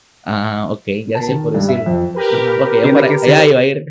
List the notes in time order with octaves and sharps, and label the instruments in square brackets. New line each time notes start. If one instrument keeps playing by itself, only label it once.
[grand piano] A5
D#3
G2
E5
F2
[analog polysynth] G4 A#4 B4